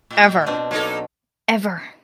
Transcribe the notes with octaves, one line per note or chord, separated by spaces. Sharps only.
A2
G5
B2 C4 D4
F#3 A#3 D#4 A4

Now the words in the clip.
ever, ever,